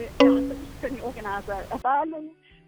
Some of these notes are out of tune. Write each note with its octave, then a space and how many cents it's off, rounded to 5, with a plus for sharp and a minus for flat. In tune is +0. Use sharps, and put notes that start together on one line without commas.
C#4 +0 B4 +20